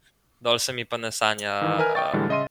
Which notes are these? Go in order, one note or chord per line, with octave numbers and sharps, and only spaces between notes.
D#3 E3
A#4 B4 G#5 F6
G5 C#6 A6
A2 D3 E3 G3 G#3
C#3 D#5 E5 C6 D#7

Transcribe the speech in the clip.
dol se mi pa ne sanja, uh,